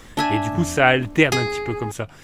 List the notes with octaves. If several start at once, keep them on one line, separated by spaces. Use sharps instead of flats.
D4 E5 G#5
G#4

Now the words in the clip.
Et du coup, mhm. ça alterne un petit peu comme ça.